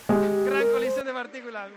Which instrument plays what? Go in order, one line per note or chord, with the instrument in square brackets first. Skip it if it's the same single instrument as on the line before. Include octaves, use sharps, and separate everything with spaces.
[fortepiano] G#3 [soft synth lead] G4
[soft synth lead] A#4
C5